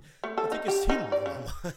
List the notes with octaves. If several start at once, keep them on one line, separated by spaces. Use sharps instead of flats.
A3
A4
D#4
G4
D#4
D5
C#3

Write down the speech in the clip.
Jag tycker synd om honom.